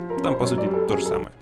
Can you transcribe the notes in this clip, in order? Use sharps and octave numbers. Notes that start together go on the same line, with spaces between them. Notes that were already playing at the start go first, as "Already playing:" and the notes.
Already playing: F3
A#4
C#4
C5
F#2 C#5
D5
G3
A4
F#2 G#4
A4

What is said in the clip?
Там, по сути, то же самое.